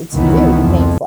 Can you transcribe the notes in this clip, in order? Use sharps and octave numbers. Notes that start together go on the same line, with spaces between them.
F1 C#2 D#3 E3 B3
F2